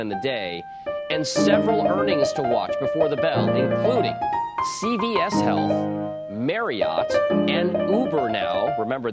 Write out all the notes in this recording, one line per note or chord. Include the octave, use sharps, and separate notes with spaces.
G5
D5
C5
G2 D#3 G#3 D5
D#5
F5
D#5
C5
D5
D#5
G5
F5
D#5
D5
D5
D#5
D5
A#2 F3 G#3 C5
D5
C5
D5
D#5
F5
F5
G#5
A#5
C6
D6
C6
C6
G#2 D#3 G#3 A#5
G5
D#5
D#5
D#5
C5
D5
G2 F3 G#3 D5
C5
D#5
D5
D#5
D5
F5
F5
D5
D5
F5